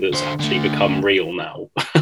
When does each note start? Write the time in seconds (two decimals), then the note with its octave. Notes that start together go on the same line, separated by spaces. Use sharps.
0.13 D3 C5
0.40 D3 A3